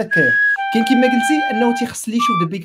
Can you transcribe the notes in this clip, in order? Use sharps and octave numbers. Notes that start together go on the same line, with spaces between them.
G#6
G5
D6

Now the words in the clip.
هكايا. كاين كما قلتي أنه تيخص لي يشوف the big